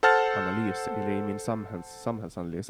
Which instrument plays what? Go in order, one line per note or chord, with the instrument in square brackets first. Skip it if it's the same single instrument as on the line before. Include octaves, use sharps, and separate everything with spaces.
[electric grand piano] A4 C5 F#5 A5 F6 A6